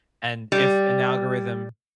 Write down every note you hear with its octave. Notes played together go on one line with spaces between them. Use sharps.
G3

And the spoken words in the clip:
And if an algorithm